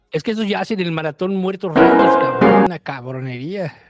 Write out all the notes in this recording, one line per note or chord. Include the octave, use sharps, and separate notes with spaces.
B3 C#4 E4 A#4 B4
C5
G3 A#3 C#4 F#4 G#4 F5